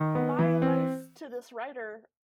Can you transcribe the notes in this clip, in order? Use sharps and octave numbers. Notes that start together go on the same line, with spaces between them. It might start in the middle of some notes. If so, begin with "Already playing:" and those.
Already playing: D#3
B3
E3
C4